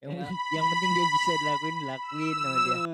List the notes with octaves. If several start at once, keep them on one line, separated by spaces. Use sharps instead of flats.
B5
E6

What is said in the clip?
Yang, Ya. yang penting dia bisa dilakuin dilakuin sama dia.